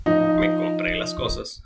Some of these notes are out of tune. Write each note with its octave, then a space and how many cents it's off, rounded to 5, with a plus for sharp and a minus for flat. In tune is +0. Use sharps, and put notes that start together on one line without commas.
F3 -5 D#4 +0 D#5 +0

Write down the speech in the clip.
me compré las cosas.